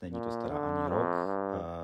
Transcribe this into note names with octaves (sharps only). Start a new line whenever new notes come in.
A#2
D3
F2
G2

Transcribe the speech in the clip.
není to stará ani rok,